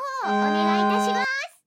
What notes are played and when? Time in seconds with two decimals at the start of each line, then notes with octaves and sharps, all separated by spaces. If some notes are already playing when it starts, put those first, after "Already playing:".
0.24 G#3 G5